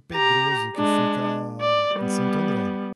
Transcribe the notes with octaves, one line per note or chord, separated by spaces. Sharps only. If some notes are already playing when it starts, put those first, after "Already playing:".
G4 A#5
G#3 D4
D5
G3 B3